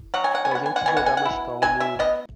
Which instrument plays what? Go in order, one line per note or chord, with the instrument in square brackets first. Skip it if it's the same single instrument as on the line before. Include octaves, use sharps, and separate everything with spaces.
[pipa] F#3 F#5
G#5
F#5
G#5
B3 F#5
G#5
F#5
B2 G#5
F#5
G#5
F#5
E4
F#3 G#5
E5
B3 D#5